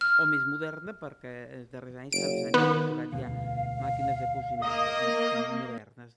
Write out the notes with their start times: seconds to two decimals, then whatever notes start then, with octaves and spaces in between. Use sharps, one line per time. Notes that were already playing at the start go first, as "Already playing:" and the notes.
0.01 F6
2.12 F#1 D7
2.54 D#3 B3
3.12 E1 D2 B2 F5
4.62 A#3 D#5